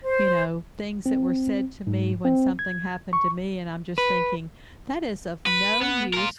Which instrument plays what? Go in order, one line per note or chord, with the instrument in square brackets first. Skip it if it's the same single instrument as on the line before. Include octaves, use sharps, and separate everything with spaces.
[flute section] C5
[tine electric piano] C4
G#2
C4
G#6
C#6
[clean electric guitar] B4
[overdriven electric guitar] B4
B3
F4 A#4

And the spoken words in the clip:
you know, things that were said to me when something happened to me and I'm just thinking that is of no use